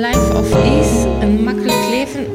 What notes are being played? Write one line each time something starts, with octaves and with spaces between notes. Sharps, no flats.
C2 A2 E3 F#3 D5
C2 G#2 C3 E3 G3
A#3
G#3
D#4 B4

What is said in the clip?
life of ease, een makkelijk leven,